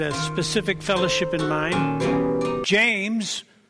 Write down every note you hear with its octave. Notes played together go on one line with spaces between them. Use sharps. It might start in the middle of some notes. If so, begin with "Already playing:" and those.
D#3 F4
D#4 A4 C5
F#4 A4
A#2 D#3 C#4 A4 G#5 A5
B2 E3 G3 A#3 B3 C#4
D#4 D5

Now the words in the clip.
a specific fellowship in mind, James